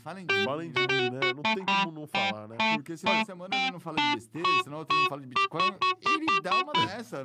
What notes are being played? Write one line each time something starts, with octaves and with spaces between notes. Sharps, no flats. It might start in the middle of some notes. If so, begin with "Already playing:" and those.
G4
F#4
G4
F#4
F#4
A3
G3
G3
A3
A3
C4
D4
F#4
F#4
G4
F#4
F#4
G4
G4
F#4
E4